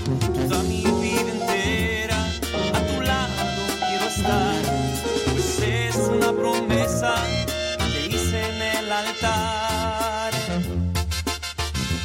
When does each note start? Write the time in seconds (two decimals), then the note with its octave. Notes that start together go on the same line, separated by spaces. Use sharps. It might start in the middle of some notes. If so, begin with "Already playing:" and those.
Already playing: G#2 F3
0.22 F4
0.27 F#4
0.56 F#4
0.84 A#2 F#3 A#3 G#4
1.12 A#4
1.41 F5
2.54 G#2 D#3 F#3 D#5
3.40 F5
3.82 F#5
4.24 A#2 G#3 F#5
4.67 F5
5.03 A#4
5.10 G#4
5.38 F#4
5.67 F#4
5.95 A#2 F3 G#3 C5
6.04 A#4
6.12 G#4
6.21 A#4
6.38 C5
6.70 C#5
6.80 D#5
7.09 D#5